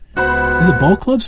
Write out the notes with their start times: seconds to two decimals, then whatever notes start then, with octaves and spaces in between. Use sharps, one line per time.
0.17 C#2 B3 F#4 C5 B5 F#6